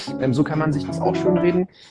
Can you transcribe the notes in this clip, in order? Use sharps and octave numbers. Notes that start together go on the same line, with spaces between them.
D2 C#4
C#3
D2
C#3
F#2
E3
F#2 F#4
E4
E3
D4
E4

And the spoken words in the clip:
Ähm, so kann man sich das auch schön reden.